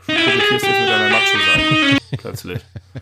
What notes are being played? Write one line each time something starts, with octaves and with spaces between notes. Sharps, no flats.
D#4
E4
G4
G#4
G4
F#4
G4
D#4
D#4
C#4